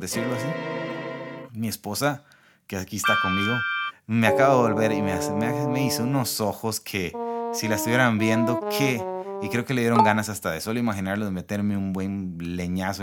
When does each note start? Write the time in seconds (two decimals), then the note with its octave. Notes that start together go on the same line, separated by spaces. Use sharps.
0.12 C#3 E3 B3 E4 A#4 C5
3.04 D6 F6 G6 D7 G7
4.26 D3 G4 C#5 G#5
7.14 A#3
7.63 D#4
8.19 E4
8.61 G#3
8.95 F#3
9.24 G3
9.95 G#4 A5